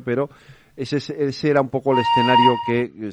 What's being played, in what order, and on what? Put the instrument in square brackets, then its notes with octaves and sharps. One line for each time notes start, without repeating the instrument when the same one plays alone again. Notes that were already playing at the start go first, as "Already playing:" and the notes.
[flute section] A#5